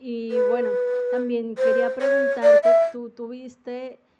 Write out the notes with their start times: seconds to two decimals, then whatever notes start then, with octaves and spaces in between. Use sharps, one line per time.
0.31 B4
1.58 C5
2.01 C#5
2.43 D5
2.63 E5